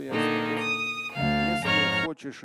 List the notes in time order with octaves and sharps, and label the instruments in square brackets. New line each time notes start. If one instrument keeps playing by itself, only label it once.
[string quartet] A#2 D3 D#3 D#4
D#6
D2 F5
F2 G#2 C#5 A#5 F6